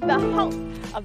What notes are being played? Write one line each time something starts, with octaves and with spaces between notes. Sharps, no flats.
A2 E3 F4
G4
A4
E4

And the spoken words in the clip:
the host of